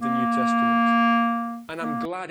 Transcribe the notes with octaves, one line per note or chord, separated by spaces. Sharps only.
A#3
A#3